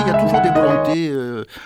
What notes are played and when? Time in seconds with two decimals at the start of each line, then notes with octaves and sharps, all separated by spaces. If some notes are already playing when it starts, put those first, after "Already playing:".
Already playing: C#2 G#3
0.14 E5
0.24 D#3
0.34 F#5
0.55 D#3 D#5
0.63 C#5
0.70 D#5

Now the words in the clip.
Il y a toujours des volontés euh,